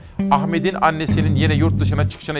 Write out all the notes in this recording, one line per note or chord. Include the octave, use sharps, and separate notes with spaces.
G3
F#1 G2 G#3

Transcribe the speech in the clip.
Ahmet'in annesinin yine yurt dışına çıkışına